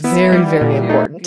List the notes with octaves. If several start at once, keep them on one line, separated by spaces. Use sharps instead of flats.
B3 E4
G3
A#2
A3 D#4